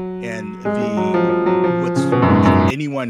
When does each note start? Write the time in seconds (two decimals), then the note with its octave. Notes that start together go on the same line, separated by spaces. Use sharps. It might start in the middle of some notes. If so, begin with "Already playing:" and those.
Already playing: F#3
0.65 G#3
0.82 G#3
0.97 F#3
1.14 F3
1.30 F3
1.46 F#3
1.64 F3
1.96 C#3
2.12 B2
2.22 F#2
2.29 G#2
2.45 F#2